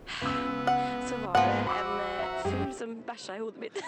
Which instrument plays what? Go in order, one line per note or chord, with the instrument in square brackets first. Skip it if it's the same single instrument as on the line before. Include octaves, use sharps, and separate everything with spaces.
[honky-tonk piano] C#2 E6 [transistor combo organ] B3
[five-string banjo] F#5
[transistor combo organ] G#2 A#3 B3 [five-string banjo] F3 F#5
[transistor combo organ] F#4 [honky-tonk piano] B5 D6 E6
[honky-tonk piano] E5 A#5
[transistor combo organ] F#2 G#3 [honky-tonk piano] G4